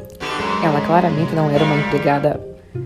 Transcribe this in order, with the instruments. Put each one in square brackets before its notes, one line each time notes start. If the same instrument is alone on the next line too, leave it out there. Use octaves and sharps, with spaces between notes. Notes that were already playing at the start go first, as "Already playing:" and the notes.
[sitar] B2 D3 G4
[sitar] F#2 [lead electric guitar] G#3
[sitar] A#2 G3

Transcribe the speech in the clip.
Ela claramente não era uma empregada